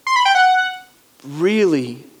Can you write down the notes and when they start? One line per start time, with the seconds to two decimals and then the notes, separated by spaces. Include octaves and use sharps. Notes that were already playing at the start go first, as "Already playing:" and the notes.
0.07 C6
0.16 B5
0.25 G5
0.35 F#5